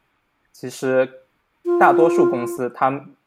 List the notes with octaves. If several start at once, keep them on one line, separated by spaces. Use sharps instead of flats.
F4